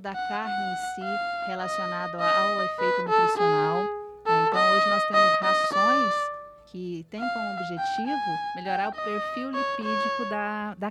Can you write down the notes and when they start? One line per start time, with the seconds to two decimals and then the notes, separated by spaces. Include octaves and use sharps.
0.15 F#5
0.45 F#5
1.04 F5
1.62 D#5
2.21 D#5
2.80 B4
3.09 A4
3.38 G#4
4.27 A4
4.55 D#5
5.14 D#5
5.44 D#5
5.73 D5
7.20 F5
7.78 G5
8.07 G#5
8.66 G5
8.95 D#5
9.54 C#5
9.83 C#5